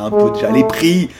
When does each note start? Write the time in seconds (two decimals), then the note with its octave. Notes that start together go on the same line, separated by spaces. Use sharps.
0.12 G#3
0.48 A3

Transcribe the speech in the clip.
un peu déjà les prix.